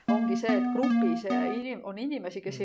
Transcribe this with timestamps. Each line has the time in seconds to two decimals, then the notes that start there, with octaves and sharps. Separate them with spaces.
0.08 A#3
0.49 B3
0.83 B3
0.90 A#3
1.30 B3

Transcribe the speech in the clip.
ongi see, et grupis inim, on inimesi, kes mm.